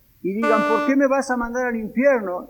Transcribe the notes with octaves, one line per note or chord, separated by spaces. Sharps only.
D4